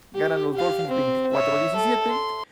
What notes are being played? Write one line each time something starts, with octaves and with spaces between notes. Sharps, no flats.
G4
G4 F5
C4
C#5 E5
A4
C6